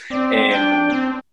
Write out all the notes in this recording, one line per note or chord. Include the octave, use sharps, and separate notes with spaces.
C4 D5
D4 G5
C4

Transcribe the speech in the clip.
Em,